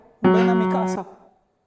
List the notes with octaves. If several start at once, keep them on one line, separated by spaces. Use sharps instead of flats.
F#3